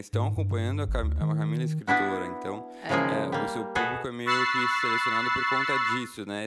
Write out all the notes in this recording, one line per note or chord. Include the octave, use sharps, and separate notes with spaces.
G#2
G2
G#1
D2
D#3
B3 D4 E4 F#4
C#3 F3 G#3 A#3 G#4
G3 A#3
B2 B3 F#4 G#4 A4
B5 C#6 E6 F#6 A6 C7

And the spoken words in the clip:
Estão acompanhando a, Cam a Camila escritora. Então, é. É, o seu público é meio que selecionado por conta disso, né?